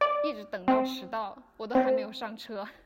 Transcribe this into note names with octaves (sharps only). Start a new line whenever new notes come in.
D5
C4
C4